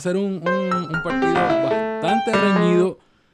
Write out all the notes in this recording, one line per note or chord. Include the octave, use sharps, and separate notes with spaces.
C5
E6
F6
C4
G4
A1
E4
A3
G5
G3
G#3